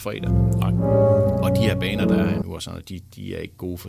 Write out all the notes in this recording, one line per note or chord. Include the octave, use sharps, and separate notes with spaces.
C2 A2 F3
A1 G2 G3 G#3 C#4
B1 G2 C#4
G2 E3 F#3 G#3 A3